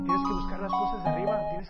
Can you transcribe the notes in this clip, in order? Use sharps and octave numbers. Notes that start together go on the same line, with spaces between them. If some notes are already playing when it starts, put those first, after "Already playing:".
Already playing: F#3 C#4
G#5 C#6
B5 D#6
C#6
F#5 B5
D#3 B3 D#5 G#5
D#5 G#5